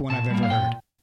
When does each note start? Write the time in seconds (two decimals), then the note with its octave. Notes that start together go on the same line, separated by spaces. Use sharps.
0.10 A#2 A5
0.31 G3 A#3
0.43 F5
0.50 A#2 G5